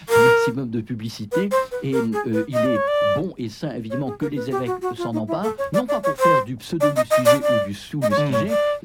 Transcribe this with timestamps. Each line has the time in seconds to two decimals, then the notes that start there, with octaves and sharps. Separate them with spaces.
0.09 A#4
1.32 B4
1.51 C5
1.72 B4
1.93 A#4
2.13 G#4
2.33 B4
2.53 D#5
2.65 D5
2.76 C#5
2.88 D5
3.90 C#5
4.07 G#4
4.22 A#4
4.36 B4
4.51 G4
4.66 F#4
4.82 F#4
4.98 F4
5.13 D#4
5.28 E4
5.43 A4
5.58 C#5
5.74 D5
5.88 D5
6.04 C#5
6.19 C5
6.81 D5
6.96 D#5
7.11 D#5
7.26 D5
7.42 D5
8.02 D#5
8.11 C#5
8.17 D5
8.32 C#5
8.49 D5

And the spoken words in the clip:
un maximum de publicité, et euh, il est bon et sain, évidemment, que les évêques s'en emparent, non pas pour faire du pseudo-lustigé ou du sous-lustigé, hmm.